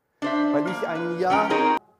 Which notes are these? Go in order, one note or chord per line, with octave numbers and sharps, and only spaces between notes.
D4 C5 E5
A#3
B4
F3 C#4 G5 A#5
C4 D#4 G#4 A#4 C#5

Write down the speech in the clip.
Weil ich ein Ja